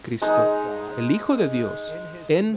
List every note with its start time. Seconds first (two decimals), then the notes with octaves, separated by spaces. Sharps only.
0.22 G#3 D#4 A#5